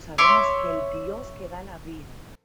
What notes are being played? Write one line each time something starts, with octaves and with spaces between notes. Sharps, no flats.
C#5 E5 C6 D6